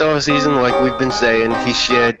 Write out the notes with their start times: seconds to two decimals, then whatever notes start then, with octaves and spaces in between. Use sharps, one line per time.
0.30 C4 D#6
0.70 G4 A#4 C#5
1.10 G#3
1.51 C4 D#4 G4
1.90 G#3 D#6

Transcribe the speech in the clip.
off season, like we've been saying, he shed